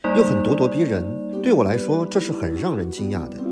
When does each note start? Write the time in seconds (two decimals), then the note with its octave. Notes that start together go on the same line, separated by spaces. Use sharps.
0.04 G3 A#3 D#4 D5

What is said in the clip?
又很咄咄逼人，对我来说这是很让人惊讶的。